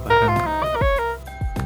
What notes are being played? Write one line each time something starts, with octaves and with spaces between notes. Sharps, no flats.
A#4
F4
D#4
D#5
A#4
C#5
A#4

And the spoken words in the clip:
bareng gitu.